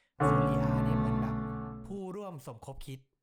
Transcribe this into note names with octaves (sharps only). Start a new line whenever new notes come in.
B1 D3 A3 C#4